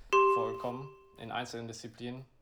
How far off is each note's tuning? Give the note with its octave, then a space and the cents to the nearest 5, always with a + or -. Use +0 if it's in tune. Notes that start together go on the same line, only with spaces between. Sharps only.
G4 +0 C6 +0